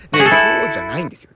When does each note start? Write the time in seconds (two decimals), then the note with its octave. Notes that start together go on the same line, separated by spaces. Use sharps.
0.14 F#4
0.20 G#4
0.26 A4
0.32 E4